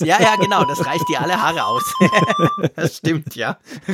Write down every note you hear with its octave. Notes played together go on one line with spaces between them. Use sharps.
B5
C6
D6
C6
C6
D6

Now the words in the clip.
Ja, ja, genau. Das reicht dir alle Haare aus. das stimmt, ja.